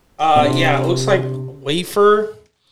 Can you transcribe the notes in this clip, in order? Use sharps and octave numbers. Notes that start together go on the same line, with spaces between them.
C3 D4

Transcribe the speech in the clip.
Uh, yeah, it looks like wafer